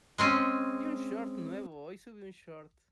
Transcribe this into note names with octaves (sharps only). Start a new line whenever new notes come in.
G#3 C4 C#4